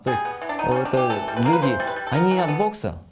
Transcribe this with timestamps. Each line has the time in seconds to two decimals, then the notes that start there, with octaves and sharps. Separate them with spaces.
0.07 G3 G#4
0.25 B3
0.42 E3
0.49 D4
0.59 B3 D#4
0.71 G3 C#4
0.85 D4
0.93 E3 G4
1.10 E3 A4
1.28 G3
1.37 B4
1.45 A#3 A#4
1.53 B4
1.62 E3 C5
1.80 G3
1.87 B4
1.96 G3
2.07 A4
2.13 B3 A#4
2.31 E3
2.39 A4
2.48 B3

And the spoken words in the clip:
То есть это люди, они от бокса.